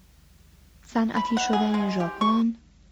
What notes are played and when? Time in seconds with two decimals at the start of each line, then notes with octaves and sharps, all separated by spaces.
1.16 B5
1.37 F#5
1.53 G#4
1.74 G#3
2.00 G4
2.21 C#6